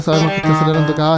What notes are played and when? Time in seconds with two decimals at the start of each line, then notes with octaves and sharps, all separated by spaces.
0.13 G3
0.21 A3
0.27 G3
0.43 D#3
0.74 D3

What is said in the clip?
sabemos que está acelerando cada